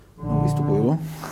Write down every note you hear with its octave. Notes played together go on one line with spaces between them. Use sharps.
A#1 D3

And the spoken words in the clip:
No vystupujú.